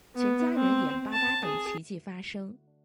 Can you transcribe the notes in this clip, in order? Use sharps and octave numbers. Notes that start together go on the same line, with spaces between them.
B3
C4
A5
G#4